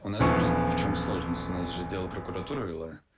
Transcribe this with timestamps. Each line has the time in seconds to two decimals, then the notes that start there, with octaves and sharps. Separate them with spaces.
0.20 D#1 A#1 E3 F3 B3 C#6